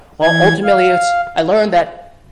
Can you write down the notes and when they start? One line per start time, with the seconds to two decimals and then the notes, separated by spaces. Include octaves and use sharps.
0.22 E3 G#6
0.64 F5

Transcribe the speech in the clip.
Well, ultimately, it's, I learned that